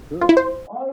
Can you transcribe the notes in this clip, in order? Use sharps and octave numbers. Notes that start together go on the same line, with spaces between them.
F4
E4
C5